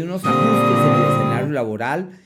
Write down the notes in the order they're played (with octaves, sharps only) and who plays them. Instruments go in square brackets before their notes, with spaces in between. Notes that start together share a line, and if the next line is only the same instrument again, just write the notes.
[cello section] A#2 D3 [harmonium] G3 C4 [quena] D#6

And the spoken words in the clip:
unos ajustes en el escenario laboral,